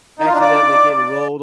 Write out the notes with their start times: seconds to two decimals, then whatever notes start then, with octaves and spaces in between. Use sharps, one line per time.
0.19 D#4
0.27 F4
0.34 D4
0.41 D5